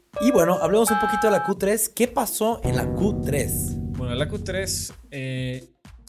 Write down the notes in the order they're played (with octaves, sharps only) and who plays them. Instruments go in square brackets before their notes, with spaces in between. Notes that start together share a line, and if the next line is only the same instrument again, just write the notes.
[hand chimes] D5
G#5 E6 G6
[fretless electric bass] F#1 D#2 B2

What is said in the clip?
Y bueno, hablemos un poquito de la Q3. ¿Qué pasó en la Q3? Bueno, la Q3, eh,